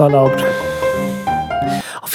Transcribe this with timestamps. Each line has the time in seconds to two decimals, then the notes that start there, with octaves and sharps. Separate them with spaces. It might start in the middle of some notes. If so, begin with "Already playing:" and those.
0.09 G#4
0.26 C#3 G3 C5
0.43 C5
0.60 D#2 C5
0.82 C5
0.93 C#3 G3
1.27 D#2 G5
1.50 F5
1.61 C#3 G3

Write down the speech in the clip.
erlaubt. Auf